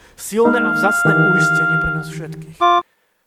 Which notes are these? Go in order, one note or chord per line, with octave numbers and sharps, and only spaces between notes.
G#3 A#3 D#4 F5
D#3 E3 G4
F4 D6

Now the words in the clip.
Silné a vzácne uistenie pre nás všetkých.